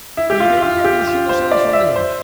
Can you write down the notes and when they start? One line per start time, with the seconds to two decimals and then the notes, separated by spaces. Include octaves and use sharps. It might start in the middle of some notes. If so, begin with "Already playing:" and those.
0.17 E4
0.30 G4
0.40 F4
0.62 F4
0.85 G4
1.07 F4
1.29 C5
1.52 D5
1.73 E5
1.96 C5